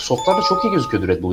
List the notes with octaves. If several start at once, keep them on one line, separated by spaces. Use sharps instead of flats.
A5
C#5
D#6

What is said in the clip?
Softlarda çok iyi gözüküyordu Red Bull.